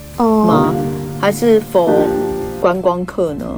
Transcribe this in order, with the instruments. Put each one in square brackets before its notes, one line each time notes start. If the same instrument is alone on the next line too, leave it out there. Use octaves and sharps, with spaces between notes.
[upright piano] D3 G3 A#3 D4 F4
F3 A#3 D4 G4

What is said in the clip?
吗？嗯、还是 for 观光客呢？